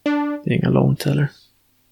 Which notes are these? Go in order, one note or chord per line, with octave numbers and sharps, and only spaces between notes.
D4